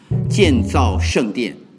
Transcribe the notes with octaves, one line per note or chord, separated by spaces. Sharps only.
B2 D3 F#3
B2 E3
E2 G2 A#3
F#2 G3 C#4
F2 G3
E2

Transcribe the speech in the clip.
建造圣殿